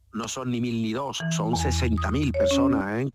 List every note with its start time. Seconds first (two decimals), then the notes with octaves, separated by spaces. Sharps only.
1.20 E3
1.53 E2
1.98 D#6
2.34 C#5
2.51 C#4